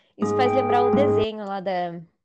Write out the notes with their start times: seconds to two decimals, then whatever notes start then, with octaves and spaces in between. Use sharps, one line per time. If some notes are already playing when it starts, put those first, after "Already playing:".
0.22 G#2 G#4
0.46 G5
0.70 G#4
0.93 G#2 G#4